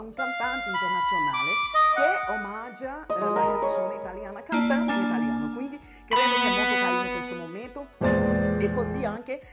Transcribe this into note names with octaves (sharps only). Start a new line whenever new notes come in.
F5
B5
D6
D#5
F#5
D#5
G#3
A#4
B5
C#5
A#3 E4 D5 A5
A#3 D4 G#5
B3 B5
A#1 E2 G#3 C5 D5 A6